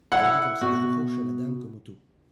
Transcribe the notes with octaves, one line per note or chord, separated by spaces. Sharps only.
E4 F#5
B2 F#4